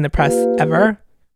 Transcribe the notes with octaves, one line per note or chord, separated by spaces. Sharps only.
A#3 F4 G4 B4 F5